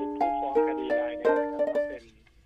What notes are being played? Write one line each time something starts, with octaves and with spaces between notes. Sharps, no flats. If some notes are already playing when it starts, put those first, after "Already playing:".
Already playing: D4 G#4
F5 G#5
D#4 A#4
D5 F5
D4 G4 A#4 C5 D#5
D5
D5
D#5
D5